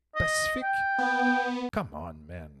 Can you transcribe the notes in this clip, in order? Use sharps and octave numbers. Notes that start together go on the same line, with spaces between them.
D#5
G5
B3